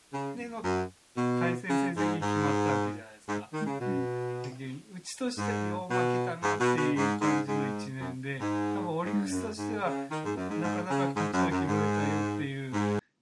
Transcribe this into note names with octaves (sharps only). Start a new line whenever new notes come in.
C#3
F#2
B2
C#3
G#2
G#2
G#2
D#3
C#3
B2
G#2
B2
G#2
B2
B2
G#2
G#2
G#2
F#2
G#2
G#2
F#2
G#2
C#3
D#3
G#2
F#2
G#2
G#2
C#3
G#2
F#2
F#2
G#2
G#2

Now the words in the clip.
での対戦成績決まったわけじゃないですか。うんだけどうちとしてはよう負けたなっていう感じの一年で、多分オリックスとしては、なかなか勝ちを拾えたよっていう、